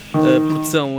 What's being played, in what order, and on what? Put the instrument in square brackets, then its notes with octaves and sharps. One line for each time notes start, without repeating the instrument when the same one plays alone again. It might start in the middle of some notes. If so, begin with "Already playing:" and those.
[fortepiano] D#3